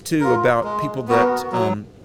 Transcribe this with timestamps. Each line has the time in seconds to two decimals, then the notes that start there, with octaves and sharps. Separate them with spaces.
0.20 F4 A#4
0.64 G#3
1.07 B3 F#4 A#4
1.52 F#3